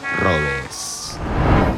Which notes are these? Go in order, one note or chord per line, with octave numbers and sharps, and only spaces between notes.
C#4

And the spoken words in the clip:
robes.